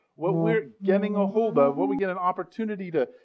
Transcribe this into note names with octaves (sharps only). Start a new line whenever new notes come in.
E3
G3
G3
A#3
B3
C#4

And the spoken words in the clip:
what we're getting a hold of, what we get an opportunity to,